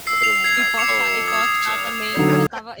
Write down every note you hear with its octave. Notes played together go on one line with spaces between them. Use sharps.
E6 C7
C7 F7
G#6 C7
D6 C#7 F7
D#6 G#6
D3 D#3 F#3